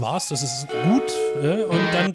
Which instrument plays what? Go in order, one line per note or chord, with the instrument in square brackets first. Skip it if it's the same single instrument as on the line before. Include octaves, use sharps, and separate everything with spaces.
[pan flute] G#5
F5
[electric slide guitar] D#4 F#4 [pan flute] A4
[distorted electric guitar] D#3 [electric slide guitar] E3 G#3 D4